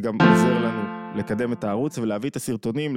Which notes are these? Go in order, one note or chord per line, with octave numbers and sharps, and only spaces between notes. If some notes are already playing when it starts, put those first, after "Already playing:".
F3 A3